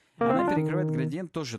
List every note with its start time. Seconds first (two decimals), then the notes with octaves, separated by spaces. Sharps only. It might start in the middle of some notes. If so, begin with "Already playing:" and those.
0.21 A#3
0.30 C4
0.39 F4
0.48 D4
0.57 D#3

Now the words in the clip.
Mm-hmm. Она перекрывает градиент тоже,